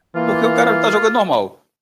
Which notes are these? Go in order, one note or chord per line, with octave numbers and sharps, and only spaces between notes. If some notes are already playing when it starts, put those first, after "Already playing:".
E3 A#3 F4